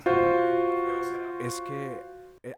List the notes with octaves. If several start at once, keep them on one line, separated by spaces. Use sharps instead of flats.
F4 F#4 C5